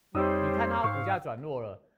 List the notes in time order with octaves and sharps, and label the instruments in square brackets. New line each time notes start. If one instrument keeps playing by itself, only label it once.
[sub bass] F2 [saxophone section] G3 [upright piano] D#4 D#6 E6 [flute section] G4 C5 C#5
[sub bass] G#2 [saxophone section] F5 [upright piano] C#6